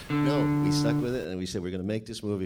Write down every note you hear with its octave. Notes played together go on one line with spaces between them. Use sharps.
D3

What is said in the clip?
no, we stuck with it, and we said we're going to make this movie.